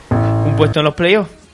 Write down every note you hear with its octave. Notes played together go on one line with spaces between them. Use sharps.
A1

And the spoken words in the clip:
un puesto en los playoffs.